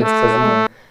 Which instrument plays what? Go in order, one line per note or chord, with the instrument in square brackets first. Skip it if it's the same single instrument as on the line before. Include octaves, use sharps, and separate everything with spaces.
[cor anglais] A3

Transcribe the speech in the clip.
ins Let's go.